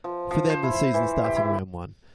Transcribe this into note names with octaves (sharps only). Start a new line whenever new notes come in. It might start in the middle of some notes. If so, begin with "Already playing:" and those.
F3
F3
C5
E4
E3
G4
E4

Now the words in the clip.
for them the season starts in round one.